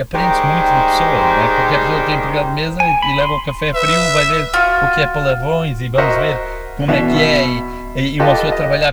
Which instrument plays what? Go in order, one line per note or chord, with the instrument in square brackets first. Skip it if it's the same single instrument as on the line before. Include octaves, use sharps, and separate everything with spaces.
[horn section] D#3 G3 G#3 G4 C5
[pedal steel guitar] G#5
B5
C6
[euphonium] B4 [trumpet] E5
[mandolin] F4 F#4
[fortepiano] F#4 A#4 C5 D#5 E5 F#5
B2 E3 B3 D4 E5
B2 E5
F4 G4 A4 B4 D#5 F5
D#5